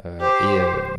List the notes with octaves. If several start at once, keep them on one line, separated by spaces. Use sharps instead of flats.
G4 C5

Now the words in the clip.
et,